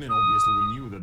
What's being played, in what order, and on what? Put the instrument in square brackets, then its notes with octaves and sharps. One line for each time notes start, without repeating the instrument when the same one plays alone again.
[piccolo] D#6